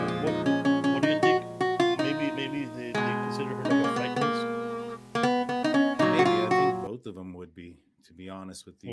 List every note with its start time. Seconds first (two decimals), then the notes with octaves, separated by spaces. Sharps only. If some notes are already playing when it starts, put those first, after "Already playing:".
Already playing: A#2 F3 G#3
0.08 F4
0.27 D#4
0.46 C#4
0.65 C#4
0.84 C#4
1.03 D#4
1.23 F#4
1.61 F#4
1.80 F4
1.99 D#4
2.94 B2 G#3
3.65 D#4
3.70 C#4
3.84 A#3
3.96 B3
4.16 B3
4.21 A#3
5.15 A#3
5.23 B3
5.49 B3
5.64 D#4
5.74 C#4
5.99 A#2 F#3 D#4
6.19 F#4
6.25 F4
6.51 F#4